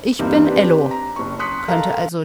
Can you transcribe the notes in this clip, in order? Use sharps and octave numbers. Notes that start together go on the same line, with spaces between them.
E2 G2 A#3 C4 D#4 E4
C4 D4 G4 B4
A#5
F#1 C#6
C6 D#6 F#6 B6 C#7
A4 A#4 F5 A5 A#5